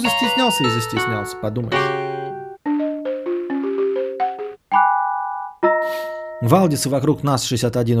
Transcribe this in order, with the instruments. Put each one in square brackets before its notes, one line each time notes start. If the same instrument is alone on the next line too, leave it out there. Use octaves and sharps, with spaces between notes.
[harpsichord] C#5 F5 C6 [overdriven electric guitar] A#5
[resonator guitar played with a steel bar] B4
[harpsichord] A4
[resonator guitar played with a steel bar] F#4
[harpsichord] C#3 C6 [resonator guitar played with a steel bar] F#4 G4 G5
[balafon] D4
D#5
C5
F4
C#4
G4
G4
C5
F#5
G#4
[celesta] G5 G#5 B5 D6 F#6
F4 D#5 A#5 E6 A#6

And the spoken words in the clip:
застеснялся и застеснялся, подумаешь. Валдис вокруг нас 61